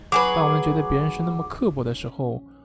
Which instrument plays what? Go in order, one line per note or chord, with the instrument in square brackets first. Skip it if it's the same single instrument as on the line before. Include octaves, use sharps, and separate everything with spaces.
[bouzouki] F#3 G#4 B4 [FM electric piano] D6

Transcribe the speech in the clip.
当我们觉得别人是那么刻薄的时候，